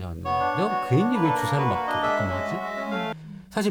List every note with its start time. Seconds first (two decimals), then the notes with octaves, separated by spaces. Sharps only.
0.25 B3 C#5
0.40 D4
0.55 B3
0.70 F#4
0.84 B3
0.99 D4
1.14 A#3 B4
1.24 D4 A4
1.36 A#4
1.44 A#3
1.58 F#4 B4
1.73 A#3
1.87 D4 D#5
2.02 G#3 E5
2.18 C#4
2.32 G#3
2.47 F#4
2.62 G#3
2.77 C#4
2.91 A3 F5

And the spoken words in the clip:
받는 거예요. 내가 괜히 왜 주사를 맞게끔 하지? 사실